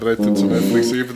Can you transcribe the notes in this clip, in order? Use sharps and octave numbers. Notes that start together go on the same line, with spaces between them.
G#2
G2
F2
G2
A#2